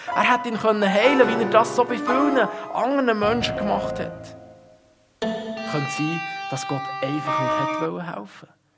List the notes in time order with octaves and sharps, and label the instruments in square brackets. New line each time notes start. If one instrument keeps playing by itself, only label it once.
[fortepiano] F5 B5
G5
F#4 G#4 B4 F#5 A5 E6
A#2 C#3 G3 G#3 F#5
D4
D#4 F4 G#4 E5 C6 D#6
[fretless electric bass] D2 A#2 [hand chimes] F#5
[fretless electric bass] A1 F2 A2 [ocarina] D#5
[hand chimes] C5
[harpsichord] A3
[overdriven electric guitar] G4
[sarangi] D#4 [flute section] D6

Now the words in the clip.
Er hätte ihn heilen wie er das so bei vielen anderen Menschen gemacht hat. Könnte sein, dass Gott einfach nicht helfen wollte.